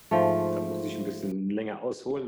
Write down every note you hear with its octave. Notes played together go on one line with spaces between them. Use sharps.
G#2 F3 A3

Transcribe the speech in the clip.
da muss ich ein bisschen länger ausholen.